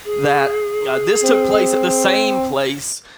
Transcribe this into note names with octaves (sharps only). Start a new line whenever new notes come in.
G#4
C4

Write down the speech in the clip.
that uh, this took place at the same place